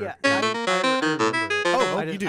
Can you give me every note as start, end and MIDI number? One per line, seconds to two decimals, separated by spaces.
0.24 0.38 61
0.42 0.51 57
0.54 0.64 58
0.67 0.80 54
0.84 0.99 60
1.02 1.14 51
1.19 1.28 45
1.34 1.45 64
1.50 1.62 68
1.65 1.74 53
1.80 1.94 54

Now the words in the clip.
Yeah, and, I, I, I remember it. Oh, oh, I you do.